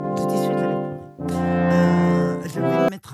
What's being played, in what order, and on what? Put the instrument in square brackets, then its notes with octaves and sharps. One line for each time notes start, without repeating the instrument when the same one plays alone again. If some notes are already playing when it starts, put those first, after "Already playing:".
Already playing: [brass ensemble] D3 G3 C4 F4
F2 D3 F3 C4
C3 E3 B3 E4